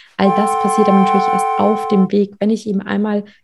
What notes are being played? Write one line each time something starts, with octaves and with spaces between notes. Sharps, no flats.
A4 F#5 G5 C6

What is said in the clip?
All das passiert dann natürlich erst auf dem Weg, wenn ich eben einmal